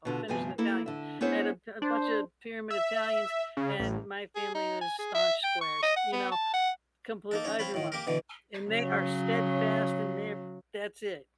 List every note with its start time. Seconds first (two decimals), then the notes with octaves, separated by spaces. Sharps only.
0.05 B2 D3 F4
0.28 D2 G2 C3 F3 B3 G#5
0.58 A#3 E4 A4
0.86 D3 E5
1.21 B3 C#4 E4 G#4 C5 C#5
1.82 D4 C5
2.71 E5
3.57 C#3
3.79 A1
4.35 G#4
4.55 D#4
4.81 G#5
4.98 G#4
5.14 E5
5.43 G5
5.61 C#6
5.83 D#5
5.96 F#5
6.13 B3
6.31 A5
6.53 F#5
7.31 A#3 D#4 A4
7.45 C#4 D#4 C#5
7.59 C4 F4 C#5 B5
7.74 A2 D#3
7.92 A#3 G4 A#4
8.07 B2 D3 E3
8.68 C#3 F#3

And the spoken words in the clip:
I'm finished in Italian. I had a, a bunch of pyramid Italians, and my family was staunch squares. You know, complete every one of them, and they are steadfast in their. That's it.